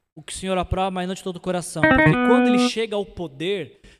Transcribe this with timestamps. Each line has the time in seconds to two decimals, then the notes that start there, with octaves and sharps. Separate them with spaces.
1.83 D#4
1.91 C4
1.98 D#4
2.06 D#3
2.13 B3